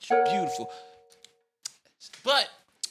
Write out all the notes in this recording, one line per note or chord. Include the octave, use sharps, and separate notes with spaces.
A#4 C#5 F#5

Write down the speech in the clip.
beautiful. But,